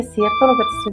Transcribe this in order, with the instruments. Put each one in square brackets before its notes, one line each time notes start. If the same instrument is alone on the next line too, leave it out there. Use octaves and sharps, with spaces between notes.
[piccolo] D6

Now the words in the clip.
es cierto lo que te estoy